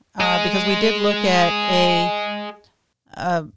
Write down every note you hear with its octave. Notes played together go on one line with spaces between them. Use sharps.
G#4 D#5